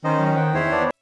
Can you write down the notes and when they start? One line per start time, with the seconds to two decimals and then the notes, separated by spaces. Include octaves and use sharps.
0.04 D#3 C#4 C5 D#5
0.24 D#5
0.36 F#5 G5
0.54 E2 E4 C5 C#5
0.72 B3 D4 D5